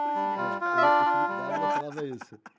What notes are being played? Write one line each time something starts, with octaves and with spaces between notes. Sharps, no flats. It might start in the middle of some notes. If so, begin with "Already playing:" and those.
Already playing: D4
G3
F4
F4
E5
D4 D5
F4
G3
D4
D5